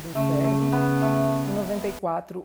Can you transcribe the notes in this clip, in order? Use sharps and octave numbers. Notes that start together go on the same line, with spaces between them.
C#3 A3
A3
B3
A3